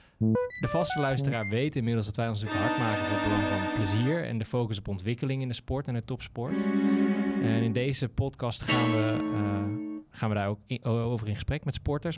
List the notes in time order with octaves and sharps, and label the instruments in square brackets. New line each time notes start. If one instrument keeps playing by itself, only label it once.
[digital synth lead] A2
B4
B6
D5
F#5
C#3
C7
[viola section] B3 D4 D#4 A5
[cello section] G3 G#3 C#4 F#4
[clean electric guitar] A3 D#4 A4 C#5